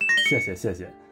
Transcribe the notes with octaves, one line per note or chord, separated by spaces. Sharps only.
E7
A#6
G7
C#7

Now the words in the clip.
谢谢谢谢，